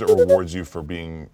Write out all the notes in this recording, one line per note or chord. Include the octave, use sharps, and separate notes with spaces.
A4
B4
C#5